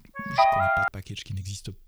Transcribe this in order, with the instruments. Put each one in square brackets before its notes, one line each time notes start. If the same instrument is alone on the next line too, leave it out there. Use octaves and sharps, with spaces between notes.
[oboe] C#5
[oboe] D#5 [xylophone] E5 G5 B5 D#6
[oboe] F5